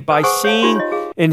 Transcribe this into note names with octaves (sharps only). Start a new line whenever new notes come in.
B4 G#5 A5 D#6
G#4 C5 F#5 G#5 C#6 D#6
C#5 F5 A5
D#4 F4 G4 G#5 C6
C#5 D#5
G#4 F5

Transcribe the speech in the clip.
by seeing and